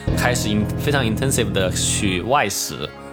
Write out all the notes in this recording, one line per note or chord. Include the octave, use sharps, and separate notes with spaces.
E1 G#2